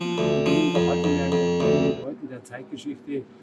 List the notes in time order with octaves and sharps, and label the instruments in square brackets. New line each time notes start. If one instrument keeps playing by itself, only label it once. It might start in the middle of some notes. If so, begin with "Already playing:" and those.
Already playing: [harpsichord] F3
D2
F3
F2
F2
F2
D2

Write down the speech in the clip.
Und darum unterhalte ich mich einfach gerne mit Leuten der Zeitgeschichte,